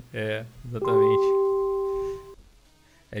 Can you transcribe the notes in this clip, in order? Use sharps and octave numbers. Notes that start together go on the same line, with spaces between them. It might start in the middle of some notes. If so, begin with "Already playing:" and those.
G4 C6